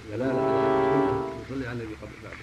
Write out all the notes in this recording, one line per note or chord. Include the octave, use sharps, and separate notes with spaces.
C#3 A3 A#3 E4 G4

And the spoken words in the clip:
دلالة على أن السنة يصلي على النبي قبل